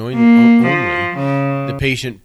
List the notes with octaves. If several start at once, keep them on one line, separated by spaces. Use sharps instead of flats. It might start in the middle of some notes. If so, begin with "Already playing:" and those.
A#3
F3
C#3